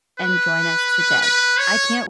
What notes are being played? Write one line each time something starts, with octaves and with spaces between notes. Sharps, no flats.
B4
B4
C#5